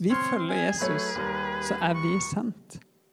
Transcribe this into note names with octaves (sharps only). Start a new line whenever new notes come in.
C4 C#5 C6 F6
G#4 G#5
F#3 A3 B4 C#5
D#2 G3 A#4
C#6